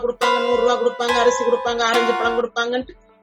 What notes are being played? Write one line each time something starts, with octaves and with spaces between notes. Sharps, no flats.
B4 C5 F5 B5
B4 C5 G#5 A5
F4 F#4 A#4 F#5